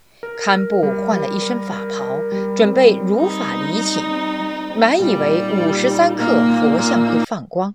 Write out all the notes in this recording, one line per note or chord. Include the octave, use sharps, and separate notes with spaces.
A#4
A#4
G3
G3
A#4
A#4
A#4
G3
C4
G3
G3 D#4
C4
G3
C4
G3
C4
A#2 G3
D#4
A#2
D#4
A#2 A#3
A#2
A#2 A#3
D#4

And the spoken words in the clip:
堪布换了一身法袍，准备如法礼请。满以为五十三刻佛像会放光，